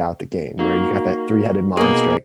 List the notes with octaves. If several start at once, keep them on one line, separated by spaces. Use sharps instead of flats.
A#3 D#4 F#4
B2 G#3 A#3 G#4